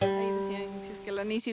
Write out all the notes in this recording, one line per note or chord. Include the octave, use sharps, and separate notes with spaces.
G3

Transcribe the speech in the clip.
ahí decían, si es que la Nisi